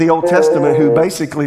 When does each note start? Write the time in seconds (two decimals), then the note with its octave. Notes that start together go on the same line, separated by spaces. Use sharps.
0.23 F3
0.36 D#3
0.51 F3
0.66 D#3
0.80 A#2